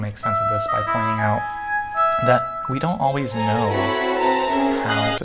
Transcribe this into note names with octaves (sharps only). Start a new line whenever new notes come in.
E5
D#5
E4
G#5
E5
C5
A4 G#5 A#5
C4 E4 F#4 A4 C#5 B5
C4 B4 A5 A#5
C#4 G#4 A#4 E5
G#4 D#5 F5 D#6 F#6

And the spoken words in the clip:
makes sense of this by pointing out that we don't always know how to